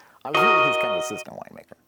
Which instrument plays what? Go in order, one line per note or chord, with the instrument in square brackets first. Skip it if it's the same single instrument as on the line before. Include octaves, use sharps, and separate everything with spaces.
[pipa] F#4 A#4 [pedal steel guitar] D#5